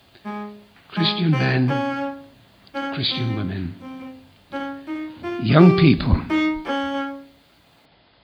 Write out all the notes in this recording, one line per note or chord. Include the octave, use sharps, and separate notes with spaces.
G#3
G#3
C4
C#4
C#4
C4
C4
C#4
D#4
F4
G4
D#4
C#4